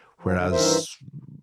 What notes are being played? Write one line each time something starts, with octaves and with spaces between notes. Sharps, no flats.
F3
D3
G2 D#3 E3 A#4 C5 E5